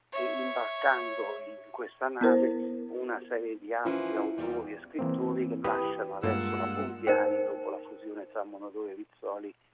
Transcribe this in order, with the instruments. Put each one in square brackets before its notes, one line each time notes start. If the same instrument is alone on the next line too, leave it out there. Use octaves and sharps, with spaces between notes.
[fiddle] C#5 E5
[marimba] B3 E4 A#4 C5
[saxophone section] F#2 E3 F3 [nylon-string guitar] C#4 [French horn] E4 [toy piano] F4
[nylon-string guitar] E2 [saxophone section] C#3 G3
[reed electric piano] E3 A#3 C4
E4 G4 B4 G5 B5 D#6
[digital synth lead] G2 [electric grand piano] G#3 A#3 F4 [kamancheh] F#5 E6
[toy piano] D#4 A#4 C5 G5